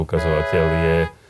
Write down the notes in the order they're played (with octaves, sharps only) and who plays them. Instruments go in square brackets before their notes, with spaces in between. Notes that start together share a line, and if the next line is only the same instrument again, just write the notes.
[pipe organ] G#4 [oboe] B4 [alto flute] C#5 [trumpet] E5